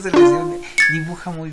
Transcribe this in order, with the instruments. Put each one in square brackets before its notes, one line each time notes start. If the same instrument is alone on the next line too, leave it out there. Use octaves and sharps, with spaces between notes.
[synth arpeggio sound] D4 F4
[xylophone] G#6 A6 C#7